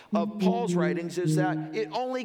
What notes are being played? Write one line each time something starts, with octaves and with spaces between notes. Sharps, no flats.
G#3
F#3
F3
D#3